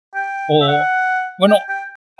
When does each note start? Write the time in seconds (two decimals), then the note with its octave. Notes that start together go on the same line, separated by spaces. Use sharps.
0.15 G5
0.61 E5
0.68 F#5
1.49 G5
1.69 G5